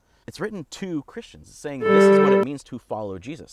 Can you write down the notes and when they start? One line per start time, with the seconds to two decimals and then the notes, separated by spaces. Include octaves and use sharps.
1.83 G3 A4